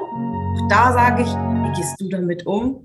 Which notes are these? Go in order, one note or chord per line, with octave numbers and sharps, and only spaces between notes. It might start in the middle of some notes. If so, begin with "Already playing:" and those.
Already playing: A#5
C#3 F#3 A#3
F#2 A#5
C#3 F#3 A#3
F#2
D#5
E5
C#3 F#3 A#3 F#5
G#5
F#2 A#5
C#3 F#3 A#3
A#5
C#3 G#5